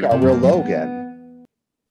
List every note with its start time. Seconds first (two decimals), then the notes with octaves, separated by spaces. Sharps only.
0.11 C3
0.22 F#2
0.32 A#3
0.43 F#3
0.54 B3